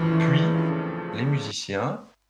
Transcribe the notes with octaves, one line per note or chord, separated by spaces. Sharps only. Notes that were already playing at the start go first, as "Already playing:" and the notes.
Already playing: F2 C#3 E3 F3 A3 D4
F2 C#3 F3 A3 D4